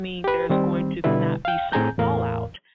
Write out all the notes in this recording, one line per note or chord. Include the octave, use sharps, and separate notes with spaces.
G4 B4
D#3 G3 C4
B2 D3 G3 E4 B4
F5 G5
A2 C4 G#4 G#5 A#5 G6
E2 A2 A#4 F5